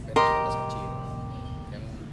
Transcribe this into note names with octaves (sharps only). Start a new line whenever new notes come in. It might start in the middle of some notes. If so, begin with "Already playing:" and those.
G4 A#4 D#5 C6